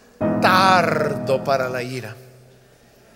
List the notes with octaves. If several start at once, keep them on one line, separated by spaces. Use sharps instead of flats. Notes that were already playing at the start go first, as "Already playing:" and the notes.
A#1 G#2 E3 B3 D#5
D#5